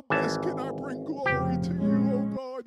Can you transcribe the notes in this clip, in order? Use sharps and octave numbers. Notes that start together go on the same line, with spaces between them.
G#1 E3 A5
F1 C#3 F3 G4
A#2 G#3 C#4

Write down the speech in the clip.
best can I bring glory to you, oh God?